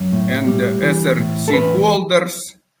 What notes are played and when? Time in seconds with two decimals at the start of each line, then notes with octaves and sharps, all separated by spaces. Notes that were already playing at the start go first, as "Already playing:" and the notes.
Already playing: F#2
0.12 A2
0.47 G3
0.82 E3
1.18 A2
1.48 A4
1.53 E2 B4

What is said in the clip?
and SRC holders.